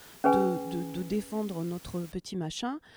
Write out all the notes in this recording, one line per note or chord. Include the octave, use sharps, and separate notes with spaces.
C#4 G#4 B4 G#5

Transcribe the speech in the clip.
de, de, défendre notre petit machin